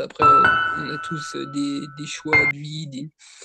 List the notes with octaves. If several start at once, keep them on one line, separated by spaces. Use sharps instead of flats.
E6
F#6
C7